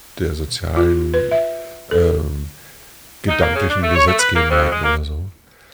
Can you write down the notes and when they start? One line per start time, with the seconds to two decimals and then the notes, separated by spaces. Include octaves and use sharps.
0.77 F4
1.14 B4
1.31 E5
1.91 A4
3.28 D#4
3.42 A#3
3.55 C#3
3.69 D4
3.82 A3
3.95 C#5
4.07 A3
4.19 B4
4.35 A#3
4.49 F2
4.72 G#3
4.84 A#3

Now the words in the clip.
der sozialen ähm, gedanklichen Gesetzgebenheiten oder so.